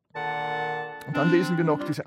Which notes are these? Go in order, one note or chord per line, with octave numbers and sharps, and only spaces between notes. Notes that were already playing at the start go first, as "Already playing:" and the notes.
A#2 D3 D#3 F#5 A5
C4 D4
G3 F4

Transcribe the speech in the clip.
Und dann lesen wir noch diese